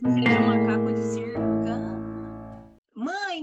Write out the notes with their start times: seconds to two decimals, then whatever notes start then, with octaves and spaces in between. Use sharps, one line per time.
0.05 B2
0.26 A2 G#3 A#3 B6
1.35 A1 E4